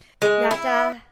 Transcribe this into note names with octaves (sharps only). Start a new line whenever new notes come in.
G#3
E4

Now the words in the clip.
อยากจะ